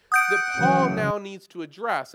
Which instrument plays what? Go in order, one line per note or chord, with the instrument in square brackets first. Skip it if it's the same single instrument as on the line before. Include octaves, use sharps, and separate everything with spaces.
[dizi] F#5 [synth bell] D#6 G6 D7
[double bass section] C#3 E3 F#3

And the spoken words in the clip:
that Paul now needs to address.